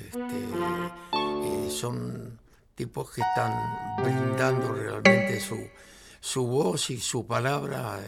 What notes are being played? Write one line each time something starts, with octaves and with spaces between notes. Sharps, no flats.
B3
F3
D2 A5 C#6
F#5 A#5
C3 G4
G3 C#5 B6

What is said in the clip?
Este, eh, son tipos que están brindando realmente su, su voz y su palabra